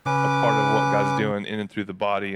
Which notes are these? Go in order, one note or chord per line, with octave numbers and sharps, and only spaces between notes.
C#3 C#4 B4 D6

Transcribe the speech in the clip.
a part of what God's doing in and through the body.